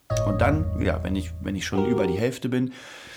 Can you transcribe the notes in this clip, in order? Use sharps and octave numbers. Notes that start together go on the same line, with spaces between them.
G1 A2 C#5 D#5
E2 G2
F#4 G4 A#4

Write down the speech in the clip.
Und dann, ja, wenn ich, wenn ich schon über die Hälfte bin,